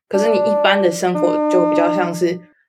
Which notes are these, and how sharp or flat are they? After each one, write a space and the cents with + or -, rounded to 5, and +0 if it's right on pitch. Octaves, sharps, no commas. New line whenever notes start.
D4 +0
D4 +45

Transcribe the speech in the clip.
可是你一般的生活就比较像是。